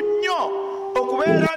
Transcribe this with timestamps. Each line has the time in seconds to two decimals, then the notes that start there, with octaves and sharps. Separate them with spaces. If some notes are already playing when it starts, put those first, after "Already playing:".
Already playing: G#4
0.42 G4
1.25 E3 G3 C4 E4 A4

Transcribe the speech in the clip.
nnyo okubeera